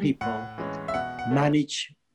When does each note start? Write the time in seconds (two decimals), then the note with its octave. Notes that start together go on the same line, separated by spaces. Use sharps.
0.21 A2 F#5
0.58 E3 G#3 C#4
0.88 E5
0.94 B2 F#5
1.19 F#5
1.31 A3 C#4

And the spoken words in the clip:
people manage